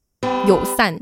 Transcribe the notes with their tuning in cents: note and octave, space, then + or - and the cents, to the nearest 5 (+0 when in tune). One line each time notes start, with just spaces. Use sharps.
G3 +15 B3 +45